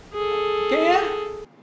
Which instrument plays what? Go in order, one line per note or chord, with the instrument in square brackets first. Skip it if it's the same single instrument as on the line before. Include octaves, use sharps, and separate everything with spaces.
[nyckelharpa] G#4 A4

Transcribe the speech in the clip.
Quem é?